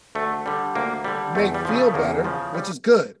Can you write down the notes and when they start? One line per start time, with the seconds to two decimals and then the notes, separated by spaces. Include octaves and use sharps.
0.15 D2 A3
0.46 D3 G3
0.75 D2 A#3
1.04 D3 G3
1.35 E2 A3
1.54 G3
1.65 C#3 F3
1.75 A3
1.94 E2 A#3
2.24 C#3 F3
2.55 G3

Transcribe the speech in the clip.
You may feel better, which is good.